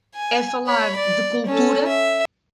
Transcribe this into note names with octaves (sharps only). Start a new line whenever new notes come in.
G#5
C#5 B5
D5
C#4 A4
E5